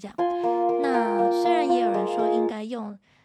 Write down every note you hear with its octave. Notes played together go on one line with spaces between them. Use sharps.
F4 G#5 C6
A#3
A#3
G#5
F4 G5 A#5
A#3
A#3
F4
G#3
G#3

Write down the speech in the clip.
这样，那虽然也有人说应该用